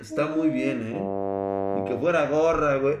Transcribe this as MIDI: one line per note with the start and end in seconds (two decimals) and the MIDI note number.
0.11 0.79 63
0.92 2.15 43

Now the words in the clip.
Está muy bien, eh. Ni que fuera gorra, güey.